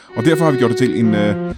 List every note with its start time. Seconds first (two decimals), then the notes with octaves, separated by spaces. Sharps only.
0.11 F#4
1.03 F3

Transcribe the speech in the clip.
Og derfor har vi gjort det til en, øh,